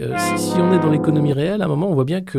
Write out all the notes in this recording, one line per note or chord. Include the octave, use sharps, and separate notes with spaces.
G#2 F3 B3 F4
D#4